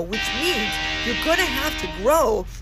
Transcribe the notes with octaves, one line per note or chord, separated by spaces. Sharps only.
D#4 G4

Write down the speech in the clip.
which means you're going to have to grow